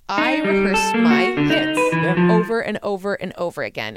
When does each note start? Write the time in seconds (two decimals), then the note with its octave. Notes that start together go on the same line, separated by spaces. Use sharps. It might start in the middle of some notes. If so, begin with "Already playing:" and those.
0.18 D#4
0.44 G3
0.74 A4
0.94 A#3
1.11 F#4
1.37 D3
1.50 D#4
1.77 B4
1.92 E3
2.17 F3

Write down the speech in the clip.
I rehearse my hits Yeah. over and over and over again.